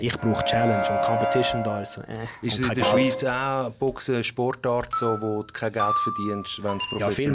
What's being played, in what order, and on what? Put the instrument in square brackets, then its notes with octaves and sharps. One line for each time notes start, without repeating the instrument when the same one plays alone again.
[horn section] A2 C#4 D#4 F5
[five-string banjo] C5
[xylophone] E6
D6
B5
F7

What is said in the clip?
Ich brauche Challenge und Competition da ist so, äh, Ist es in der Geld. Schweiz auch Boxen eine Sportart, so, wo du kein Geld verdienst, wenn es Ja, professionell